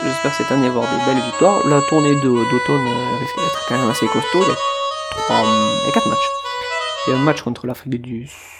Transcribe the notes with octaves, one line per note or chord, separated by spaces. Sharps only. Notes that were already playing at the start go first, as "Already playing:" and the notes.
Already playing: E4
C#4
C#4
D#4
C#5
B4
B4
C#5
D#5
C#5
B4
A4
B4
C#5
D#5
C#5
D#5
A4
B4
C#5
B4
B4
E5
D#5
C#5
B4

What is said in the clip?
J'espère cette année avoir des belles victoires. La tournée d'automne risque d'être quand même assez costaud. Il y a, trois, et 4 matchs. Il y a un match contre l'Afrique du